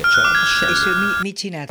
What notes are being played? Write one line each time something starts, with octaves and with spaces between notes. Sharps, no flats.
F6
F#6
D6
G#6